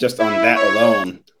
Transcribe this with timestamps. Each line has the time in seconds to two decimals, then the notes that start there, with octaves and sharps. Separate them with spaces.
0.19 E4
0.56 C#5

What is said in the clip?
just on that alone.